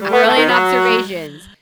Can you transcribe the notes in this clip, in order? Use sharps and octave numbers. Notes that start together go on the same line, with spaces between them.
G3
B3
A3
D#3
F#3